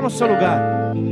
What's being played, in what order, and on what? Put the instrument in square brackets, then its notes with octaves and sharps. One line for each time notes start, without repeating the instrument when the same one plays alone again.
[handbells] G#4 D5 F5 D6 F#6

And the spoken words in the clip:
no seu lugar.